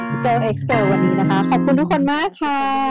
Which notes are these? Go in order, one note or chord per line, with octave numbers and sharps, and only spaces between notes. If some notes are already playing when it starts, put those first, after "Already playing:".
Already playing: A#3 F4 A#4 C#5
C#3
C3
C#3
G#2
C3
C#3 C4 D#4 G#4 C5
D#3
G#3
F#3
F3
D#3
F3
F3
F#3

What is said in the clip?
Girl X Girl วันนี้นะคะ ขอบคุณทุกคนมากค่ะ